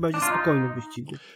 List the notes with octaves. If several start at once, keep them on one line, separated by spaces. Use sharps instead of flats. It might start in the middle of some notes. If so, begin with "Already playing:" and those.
D4
F4
D#4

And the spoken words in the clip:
bardziej spokojnych wyścigów?